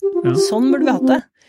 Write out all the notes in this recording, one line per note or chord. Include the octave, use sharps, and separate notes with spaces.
G4
F4
F4
G4
F4
D#4
C4
C4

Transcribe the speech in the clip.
ja. sånn burde vi hatt det.